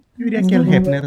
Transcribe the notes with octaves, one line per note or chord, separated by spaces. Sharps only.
B3
F#3
B3
F#3
C#5